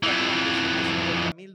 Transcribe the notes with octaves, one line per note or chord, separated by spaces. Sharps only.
F2 E3